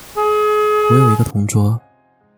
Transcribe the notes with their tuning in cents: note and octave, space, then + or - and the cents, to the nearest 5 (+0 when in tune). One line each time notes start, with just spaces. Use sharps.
G#4 +30